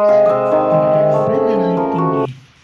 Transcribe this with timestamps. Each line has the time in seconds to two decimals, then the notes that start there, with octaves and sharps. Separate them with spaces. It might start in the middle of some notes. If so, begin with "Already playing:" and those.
Already playing: G#3
0.09 C3 F5
0.25 C3 D#5 E5
0.52 D#3
0.72 G#3
0.93 C3
1.13 A3
1.35 C#3
1.56 C#3
1.77 F3 A#4
1.98 A3 F#4